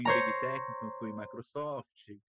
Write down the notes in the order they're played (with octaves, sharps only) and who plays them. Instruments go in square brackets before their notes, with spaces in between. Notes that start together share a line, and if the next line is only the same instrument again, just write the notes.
[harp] C5 C#5 A#5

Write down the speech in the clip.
em Big Tech, então fui Microsoft,